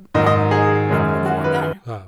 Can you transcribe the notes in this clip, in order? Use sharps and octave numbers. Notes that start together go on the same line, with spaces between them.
G#2 D#3 F#3 D#4 D#5
D#5
G#4
F#2 D#3 G#3 C#4
F#4
B4